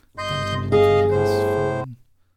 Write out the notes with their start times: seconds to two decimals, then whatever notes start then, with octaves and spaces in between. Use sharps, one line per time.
0.18 G1 D#5 C6 G6
0.72 G#4 D#5 F5
1.11 A2 C5